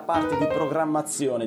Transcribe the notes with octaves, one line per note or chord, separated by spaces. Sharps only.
D#4
B4
A#4
D#5
C5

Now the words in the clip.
parte di programmazione